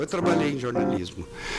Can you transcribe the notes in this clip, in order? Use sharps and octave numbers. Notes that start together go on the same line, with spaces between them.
A#2 G3 A#3 D4 F4
D3 G3 C4 F4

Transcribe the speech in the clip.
Eu trabalhei em jornalismo.